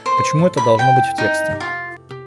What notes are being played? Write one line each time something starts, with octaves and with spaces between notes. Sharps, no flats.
C5
B5
G5
D#4
F4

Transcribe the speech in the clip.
почему это должно быть в тексте.